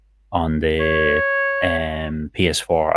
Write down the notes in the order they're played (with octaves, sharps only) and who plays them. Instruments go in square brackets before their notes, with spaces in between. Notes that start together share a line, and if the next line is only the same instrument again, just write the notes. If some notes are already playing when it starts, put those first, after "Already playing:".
[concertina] C#5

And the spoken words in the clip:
on the um PS4.